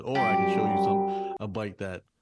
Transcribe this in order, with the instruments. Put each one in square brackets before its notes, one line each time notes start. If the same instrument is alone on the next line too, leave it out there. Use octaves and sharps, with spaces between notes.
[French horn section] F#2 F#3 G3 [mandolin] G4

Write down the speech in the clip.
Or I could show you some a bike that